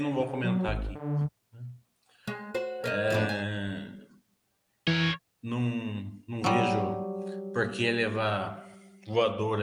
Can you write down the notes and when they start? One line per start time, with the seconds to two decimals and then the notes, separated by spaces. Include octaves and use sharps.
0.20 C#3
0.44 F#3
0.68 G#1
0.95 D3
2.27 G#3
2.55 F#4 C5
2.84 A#4 B4 D#5
3.10 F2 A2 D4
3.29 G#4
4.88 E3 A#4 C#5
6.44 F#3 G3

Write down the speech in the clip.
não vou comentar aqui. Né? É, não, não vejo por que levar voador